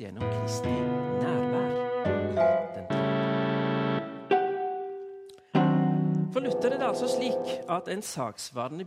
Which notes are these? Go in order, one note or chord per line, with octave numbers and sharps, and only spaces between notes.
A2 B3
B2 D3 F4
G2 G#3 D4 F#4 D#5
F3 G#4 B4 E5 G#5
C#3 G3 A3 E4
G4 F#5
D#3 F#3 C4 D4 F#4
G#2 C3 E3 F3 B3